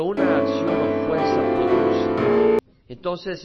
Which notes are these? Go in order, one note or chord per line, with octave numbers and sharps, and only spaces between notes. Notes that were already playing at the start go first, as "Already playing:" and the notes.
G2 E3 A3 C4 C#4 E4
G2 E3 A3 C4 E4
G2 E3 A3 C4 E4 G4
F#4
F4
F#4
G2 E3 A3 C4 E4 F#4
A#1 A#2 F3 A#3 G#4
A4